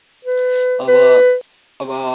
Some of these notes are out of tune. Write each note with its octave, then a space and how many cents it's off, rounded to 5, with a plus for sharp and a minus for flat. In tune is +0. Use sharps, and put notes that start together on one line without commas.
B4 +30
B4 +15